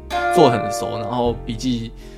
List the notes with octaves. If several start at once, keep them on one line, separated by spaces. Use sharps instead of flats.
D4 F4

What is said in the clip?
做很熟，然后笔记